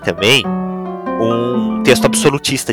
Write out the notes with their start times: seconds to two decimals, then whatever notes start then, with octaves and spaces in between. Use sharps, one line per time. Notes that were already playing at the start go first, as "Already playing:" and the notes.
0.02 E3
0.18 D#5
0.44 F#3
0.85 F4
1.06 C4
1.30 D#6
1.54 A3
1.70 D6
1.88 F5
2.01 B4